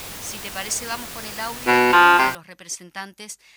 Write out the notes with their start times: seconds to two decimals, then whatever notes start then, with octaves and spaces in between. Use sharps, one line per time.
1.67 B2
1.93 F3
2.19 C3